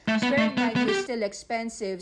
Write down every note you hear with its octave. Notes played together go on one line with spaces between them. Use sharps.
A3
B3
A3
B3
B3
G4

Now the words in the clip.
Square in my view is still expensive.